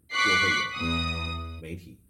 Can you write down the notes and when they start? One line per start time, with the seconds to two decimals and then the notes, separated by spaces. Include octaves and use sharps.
0.13 C#6 D6 F#6 B6 C7
0.75 E2 D#6